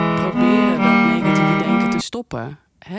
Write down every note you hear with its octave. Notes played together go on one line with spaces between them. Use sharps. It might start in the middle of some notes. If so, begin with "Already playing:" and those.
Already playing: E3 G#3
G#3 B3
G3 A#3
D#3 G3
G3 A#3